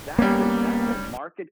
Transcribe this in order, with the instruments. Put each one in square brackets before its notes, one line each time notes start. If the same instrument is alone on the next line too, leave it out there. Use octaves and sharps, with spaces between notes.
[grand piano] G3 C#4 [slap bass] A#3 B3